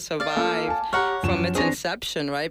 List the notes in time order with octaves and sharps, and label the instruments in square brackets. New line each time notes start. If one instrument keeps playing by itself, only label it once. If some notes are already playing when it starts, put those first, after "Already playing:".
[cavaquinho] D5 F5
[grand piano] A#3 F4 A4
G#5 A5
[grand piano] G4 A#5 F6 [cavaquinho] C#5 F#5
[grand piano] F#2 F3 E7
[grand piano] C4 D4 A#6 [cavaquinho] G#4 C#5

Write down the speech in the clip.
survive from its inception, right?